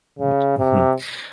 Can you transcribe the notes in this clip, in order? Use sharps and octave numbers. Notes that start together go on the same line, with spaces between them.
C#3
C3